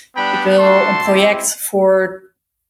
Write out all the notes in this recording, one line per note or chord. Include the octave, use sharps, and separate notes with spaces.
G3 B3 D4 G5 B5
A3 D4 F#4 A5 C6
C4 E4 G4